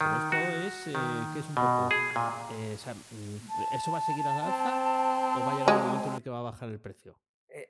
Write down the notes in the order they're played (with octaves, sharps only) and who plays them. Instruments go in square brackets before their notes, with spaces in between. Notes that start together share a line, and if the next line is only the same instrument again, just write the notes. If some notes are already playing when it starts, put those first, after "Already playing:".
[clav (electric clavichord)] D#3
F#4
D#3
B2
G#4
A#2
[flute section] A5
[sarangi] C4
[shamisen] G#3